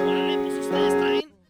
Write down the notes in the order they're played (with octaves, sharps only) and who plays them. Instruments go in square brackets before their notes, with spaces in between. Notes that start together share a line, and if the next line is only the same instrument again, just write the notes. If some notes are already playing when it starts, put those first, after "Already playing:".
Already playing: [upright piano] F#3 C#4 G#4
F#3 C#4 G#4